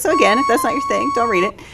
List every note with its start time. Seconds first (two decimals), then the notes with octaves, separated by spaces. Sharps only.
0.11 C#6
0.55 C6
0.66 C#6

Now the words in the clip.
So again, if that's not your thing, don't read it.